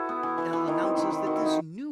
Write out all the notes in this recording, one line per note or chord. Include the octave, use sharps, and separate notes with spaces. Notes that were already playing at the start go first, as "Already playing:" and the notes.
Already playing: E4 F#4 A4 B4
B3
E3
E3
E3
D#3 D#4
C4
D#3 E4
D#3
D#3 F#4
E4
D#3 D#4